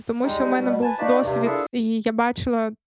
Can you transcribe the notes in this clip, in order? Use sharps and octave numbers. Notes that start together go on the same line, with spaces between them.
G3 G#3 D#4
B2 G3
B4 G#5 A5
D4 D#4 F4 F#4 B4 D5
G2 C3
A#3 D4 E4 F4 G#4 A4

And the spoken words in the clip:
Тому що у мене був досвід, і я бачила